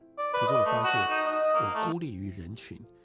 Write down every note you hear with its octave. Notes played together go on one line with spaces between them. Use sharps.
D5
B4
D#5
A3
F#4
D#4
D#5
A#3
A3